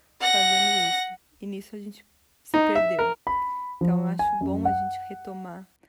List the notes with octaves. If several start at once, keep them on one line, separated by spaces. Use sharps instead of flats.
F#5 A#6
D#4
E5
A#4
B5
F3
G#5
F#2
F#5